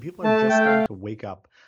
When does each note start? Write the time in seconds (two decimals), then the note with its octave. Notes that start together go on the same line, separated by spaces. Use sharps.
0.24 A3 A5
0.49 A3 G5
0.65 F5